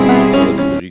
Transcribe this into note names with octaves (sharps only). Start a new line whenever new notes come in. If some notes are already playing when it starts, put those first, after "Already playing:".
Already playing: B2 G3 C4 E4 G#4
B3
C#4
C#4